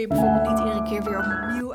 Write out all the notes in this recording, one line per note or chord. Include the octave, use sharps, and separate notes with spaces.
D2 D3 A3 D4 E5
G#5
F#5
E5
D6
D6
E6
F#6
G#6
G#6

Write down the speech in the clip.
je bijvoorbeeld niet iedere keer weer opnieuw